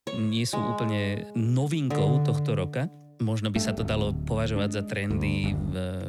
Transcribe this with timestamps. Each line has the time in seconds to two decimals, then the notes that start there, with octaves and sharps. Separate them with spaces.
0.07 C#5
0.53 G#3
1.90 D3
3.56 G2 A3
3.78 D1
4.56 G#3 D4
5.10 D2
5.44 G1 D#2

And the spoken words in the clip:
nie sú úplne novinkou tohto roka, možno by sa to dalo považovať za trendy v